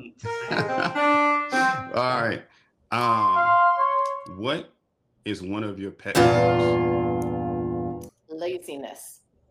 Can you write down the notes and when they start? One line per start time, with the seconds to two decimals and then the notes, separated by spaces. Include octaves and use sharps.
0.25 A#4
0.48 G#3
0.68 C4
0.95 D4
1.53 C4
2.96 C6
3.36 F5
3.78 C#5
6.15 E2 G2 A#2 F4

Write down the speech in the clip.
Right. All right. Um, what is one of your pet peeves? Laziness.